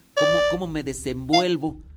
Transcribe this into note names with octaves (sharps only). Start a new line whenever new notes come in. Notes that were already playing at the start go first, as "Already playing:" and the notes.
D5
F5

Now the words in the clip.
cómo, cómo me desenvuelvo,